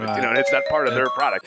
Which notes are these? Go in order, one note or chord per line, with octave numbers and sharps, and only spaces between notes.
G5
C#7
C#5
C7
D#5
E6
C#6
F6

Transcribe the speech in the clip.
Right. You know, and it's not part of their product.